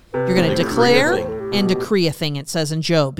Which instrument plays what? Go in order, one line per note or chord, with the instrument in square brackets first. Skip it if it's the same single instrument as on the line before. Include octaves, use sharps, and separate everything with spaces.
[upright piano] C3 [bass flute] B4
[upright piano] A2 [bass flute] C5
[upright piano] A2 [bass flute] G4
[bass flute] D4
B4
C5
[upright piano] A2 [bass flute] B4
[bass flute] C5
A4
G4
[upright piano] B2